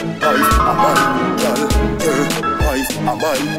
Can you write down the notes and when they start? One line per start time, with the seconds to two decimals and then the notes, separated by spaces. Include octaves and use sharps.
0.23 A3 E6 G#6
0.35 F#6
0.41 C#6 E6
0.60 E3 C6 D#6
0.78 G#5 C6
0.96 C3 D#6 F#6
1.33 A3
1.70 G#3
2.06 E3
2.42 E2 E6 G#6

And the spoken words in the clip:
wife a my gal. Your wife a my